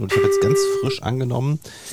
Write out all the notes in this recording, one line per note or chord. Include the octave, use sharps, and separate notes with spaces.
G4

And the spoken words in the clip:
Und ich habe jetzt ganz frisch angenommen,